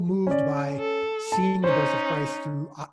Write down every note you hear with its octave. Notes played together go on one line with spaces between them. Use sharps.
C#4 D5
A4
A5
C#4 D#4 C5